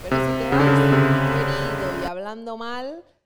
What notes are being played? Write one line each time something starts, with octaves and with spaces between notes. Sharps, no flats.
C3
C#3
D3
C#3
C3